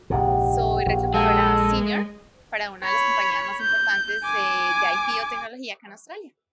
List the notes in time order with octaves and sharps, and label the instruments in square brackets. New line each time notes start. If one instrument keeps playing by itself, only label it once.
[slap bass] A#1 G#2 C3 [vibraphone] G4 F#5 G5
[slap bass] A#1
[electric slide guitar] G#3 [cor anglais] A4
[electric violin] C#5 B5
G6
G#5 D6